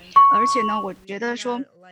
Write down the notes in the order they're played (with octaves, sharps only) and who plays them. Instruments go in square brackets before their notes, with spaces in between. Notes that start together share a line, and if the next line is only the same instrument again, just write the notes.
[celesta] C#6